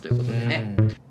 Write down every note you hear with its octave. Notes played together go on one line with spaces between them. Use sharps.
B2
A2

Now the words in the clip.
ということでね、